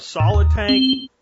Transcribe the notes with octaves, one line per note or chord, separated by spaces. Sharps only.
A2
D#2
C4